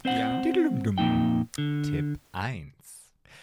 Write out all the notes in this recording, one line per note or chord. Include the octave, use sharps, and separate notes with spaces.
C4 C5 F#5
F2 A#2 A#3 D#4 G5
D3